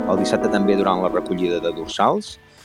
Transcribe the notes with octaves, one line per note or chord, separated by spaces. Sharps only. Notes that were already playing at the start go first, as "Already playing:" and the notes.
Already playing: A3 B3 C4 D#4
D#4 F#4
E4 G4
E4 G4
D#4 F#4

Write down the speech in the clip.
El dissabte també durant la recollida de dorsals